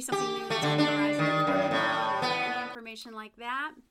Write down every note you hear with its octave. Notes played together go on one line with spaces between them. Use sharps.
G4
A3
D3
D4
D#3
F#2
A2
B3